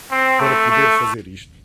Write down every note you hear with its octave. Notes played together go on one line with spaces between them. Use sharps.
C4
A3
A3